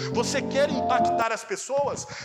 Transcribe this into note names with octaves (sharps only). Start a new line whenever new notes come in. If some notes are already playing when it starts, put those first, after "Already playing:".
Already playing: C3 A4
F#1
F#1
D#5
F2 F5
F5
F3
D#5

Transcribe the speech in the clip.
Você quer impactar as pessoas?